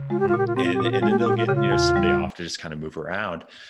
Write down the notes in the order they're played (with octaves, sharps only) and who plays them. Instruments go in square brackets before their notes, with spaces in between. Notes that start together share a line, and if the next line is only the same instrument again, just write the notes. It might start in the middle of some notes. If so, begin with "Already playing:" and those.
Already playing: [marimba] C#3
[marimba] G#3 [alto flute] F4
[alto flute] G4
F4
[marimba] A#2 [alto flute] G4
[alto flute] F4
[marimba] C4 [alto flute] G4
[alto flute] F4
G4
[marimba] A#2 [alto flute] F4
[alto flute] G4
[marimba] G#3 [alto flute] F4
[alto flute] G4
F4
[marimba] A#2 [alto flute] G4
[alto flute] F4
[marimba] C#3 [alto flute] G4
[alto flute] F4
[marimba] E2
G3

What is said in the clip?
Mm. and and then they'll get you know sunday off to just kind of move around.